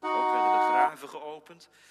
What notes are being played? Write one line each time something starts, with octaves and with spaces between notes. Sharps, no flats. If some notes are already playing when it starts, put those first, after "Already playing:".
D#4 F#4 F#5